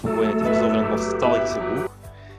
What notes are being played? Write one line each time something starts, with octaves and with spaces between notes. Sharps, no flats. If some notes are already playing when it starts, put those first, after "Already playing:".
F#3 A3 A4
B3 E4 B4 E5
F#3 G4
B3 E4 G4 B4 E5
F#3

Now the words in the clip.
We gooien het even over een nostalgische boeg.